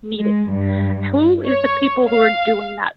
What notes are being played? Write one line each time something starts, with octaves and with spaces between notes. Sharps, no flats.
G#3
G2
C#5
F5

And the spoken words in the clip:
need it? Who is the people who are doing that?